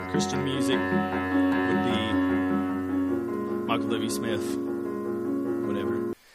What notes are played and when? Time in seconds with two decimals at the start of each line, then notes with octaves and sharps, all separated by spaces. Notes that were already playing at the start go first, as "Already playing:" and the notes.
Already playing: F#2
0.14 F#3
0.33 F#2
0.53 C#4
0.72 F#2
0.92 F#3
1.12 F#2
1.31 C#4
1.52 F#2
1.71 F#3
1.90 F#2
2.10 C#4
2.29 F#2
2.50 F#3
2.69 F#2
2.89 C#4
3.08 A#2
3.28 G#3
3.47 A#2
3.67 C#4
3.87 A#2
4.07 G#3
4.26 A#2
4.45 C#4
4.66 A#2
4.85 G#3
5.05 A#2
5.25 C#4
5.45 A#2
5.63 G#3
5.84 A#2